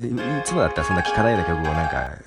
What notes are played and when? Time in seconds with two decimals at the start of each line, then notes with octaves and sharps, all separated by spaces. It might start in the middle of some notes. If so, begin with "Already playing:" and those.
0.17 A#3 C#4 F4 G#4 C5
0.47 A#3 C#4 F4 G#4
0.76 A#3 C#4 G#4 C#5
0.91 G#5
0.98 G5
1.05 A#3 C#4 G#4 G#5
1.35 A#3 C#4 G#4
1.64 A#3 C#4 G#4 G5
1.75 F5
1.84 G5